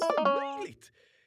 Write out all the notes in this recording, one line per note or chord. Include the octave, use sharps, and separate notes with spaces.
E4
D5
D#4
C#4